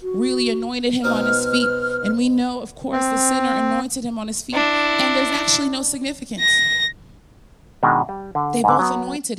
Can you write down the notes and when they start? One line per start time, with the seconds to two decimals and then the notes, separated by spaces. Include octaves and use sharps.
0.02 F#4
1.04 B2 C4 D#4 B4 F6
2.92 C4
4.53 D4 E4
6.40 A#6
7.83 B2 D#3 G#3 D4
8.09 G3
8.35 D3
8.64 G#2 D3
8.79 F#3 B3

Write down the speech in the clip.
really anointed him on his feet. And we know, of course, the sinner anointed him on his feet. And there's actually no significance. They both anointed